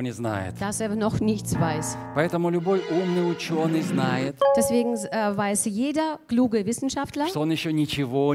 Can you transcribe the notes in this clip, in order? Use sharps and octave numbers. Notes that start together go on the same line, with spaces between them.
A#1
F2 A#2
G#4 A#4 F5 B5 F#6
D#3 F3 F#3 G#3 C4 F4
C#5 G#5